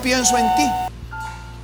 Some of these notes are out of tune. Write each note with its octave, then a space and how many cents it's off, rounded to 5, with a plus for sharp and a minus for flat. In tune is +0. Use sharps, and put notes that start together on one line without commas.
F#5 +0 A#5 -40